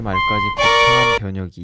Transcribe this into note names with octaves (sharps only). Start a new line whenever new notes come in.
C6
A#4 D5 C#6